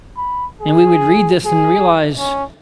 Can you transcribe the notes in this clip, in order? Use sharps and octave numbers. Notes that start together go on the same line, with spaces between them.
B5
G#4
G#4
C#4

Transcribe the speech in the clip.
And we would read this and realize